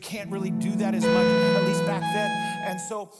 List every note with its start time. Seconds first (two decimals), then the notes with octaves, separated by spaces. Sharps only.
0.17 E3 F#3 A3
1.02 B4
2.01 G#5